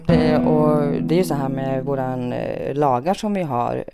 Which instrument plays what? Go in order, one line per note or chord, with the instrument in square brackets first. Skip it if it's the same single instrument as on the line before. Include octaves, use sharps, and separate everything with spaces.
[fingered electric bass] E3 B3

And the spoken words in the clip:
Det, och det är ju så här med våra eh, lagar som vi har.